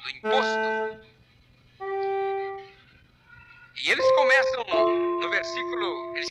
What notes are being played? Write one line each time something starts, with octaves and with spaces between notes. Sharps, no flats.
A3
G4
C5
F4 E5 C6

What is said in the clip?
do imposto. E eles começam no versículo, eles